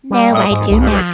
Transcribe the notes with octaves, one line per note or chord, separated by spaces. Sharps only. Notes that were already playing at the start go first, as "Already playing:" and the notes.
G3
D#6
G#2
C2
G4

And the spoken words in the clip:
No, I do All right, not.